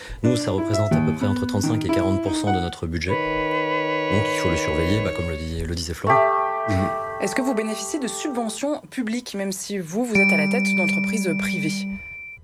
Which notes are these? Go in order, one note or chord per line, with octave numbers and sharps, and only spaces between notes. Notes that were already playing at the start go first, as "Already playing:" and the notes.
D4
E4
E5
D#2
B3
D#3
E4
D#4
F#5
D#3 B4 C#5
A3 G4
G3 D7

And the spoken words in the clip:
Nous, ça représente à peu près entre 35 et 40% de notre budget. Donc il faut le surveiller, bah, comme le, le disait Florent. Mhm. Est-ce que vous bénéficiez de subventions publiques, même si vous, vous êtes à la tête d'entreprises privées?